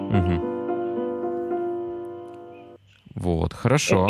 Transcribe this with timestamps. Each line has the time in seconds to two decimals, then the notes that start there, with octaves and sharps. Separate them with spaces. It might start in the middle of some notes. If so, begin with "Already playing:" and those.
Already playing: G2 F4
0.14 F4
0.42 B3
0.68 F4
0.96 B3
1.23 F4
1.51 F4